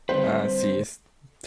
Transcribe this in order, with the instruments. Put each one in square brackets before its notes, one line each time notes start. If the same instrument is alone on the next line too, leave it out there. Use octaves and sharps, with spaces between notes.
[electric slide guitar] D3 G3 C4 G4 B4 [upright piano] C5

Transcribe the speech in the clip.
Ah, sí, es...